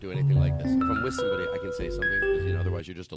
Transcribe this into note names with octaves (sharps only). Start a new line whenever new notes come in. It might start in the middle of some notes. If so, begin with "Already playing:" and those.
C#3
E2
C4
E6
F6
B4
G1
G#6
G4
F#2